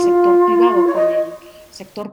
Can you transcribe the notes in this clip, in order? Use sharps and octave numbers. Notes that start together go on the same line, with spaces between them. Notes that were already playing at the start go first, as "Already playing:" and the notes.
Already playing: F4
C#5
D#5